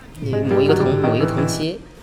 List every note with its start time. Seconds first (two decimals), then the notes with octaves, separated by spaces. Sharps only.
0.22 A2
0.32 G#2 G#3
0.51 G3
0.69 F#3
0.80 G2 G3
0.93 G#2
1.03 A2 D#3
1.21 E3
1.38 E3